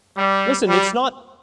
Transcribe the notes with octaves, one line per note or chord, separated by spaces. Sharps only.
G3
G3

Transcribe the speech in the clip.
Listen, it's not,